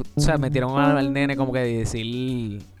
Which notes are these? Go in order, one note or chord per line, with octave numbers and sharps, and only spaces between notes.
D3
C#4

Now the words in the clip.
sea, metieron al, al nene como que decir,